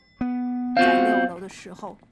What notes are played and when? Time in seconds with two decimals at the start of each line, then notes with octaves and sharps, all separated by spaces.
0.21 B3
0.77 C4 F4 F#4 F5